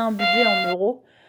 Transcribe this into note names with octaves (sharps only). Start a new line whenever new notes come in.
F5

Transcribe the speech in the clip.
un budget en euros,